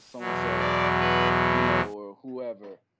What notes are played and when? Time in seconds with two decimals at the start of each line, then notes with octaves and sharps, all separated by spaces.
0.19 E2 B2 F#3
0.59 D5
1.00 B4